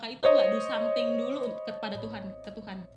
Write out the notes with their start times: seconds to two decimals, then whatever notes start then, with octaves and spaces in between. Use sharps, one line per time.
0.24 C5 C#5 D#5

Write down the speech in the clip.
Kahito nggak do something dulu kepada Tuhan, ke Tuhan.